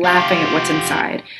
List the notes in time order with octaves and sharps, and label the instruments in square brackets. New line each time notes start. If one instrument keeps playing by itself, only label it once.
[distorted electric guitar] F4 G4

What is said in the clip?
laughing at what's inside.